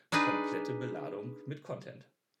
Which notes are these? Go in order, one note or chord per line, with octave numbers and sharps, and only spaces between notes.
D4 D#4 G#4 B4